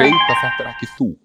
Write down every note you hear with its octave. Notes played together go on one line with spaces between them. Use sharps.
G5
C6
G#5
A#5
G6